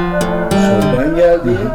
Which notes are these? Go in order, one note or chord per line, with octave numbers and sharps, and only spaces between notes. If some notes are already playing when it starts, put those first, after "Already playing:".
Already playing: F3
A2
G3
D3